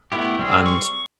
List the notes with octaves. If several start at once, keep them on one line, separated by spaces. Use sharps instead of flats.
A3 B3 E4 G4
G3 C4 G#4
C#6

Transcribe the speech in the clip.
And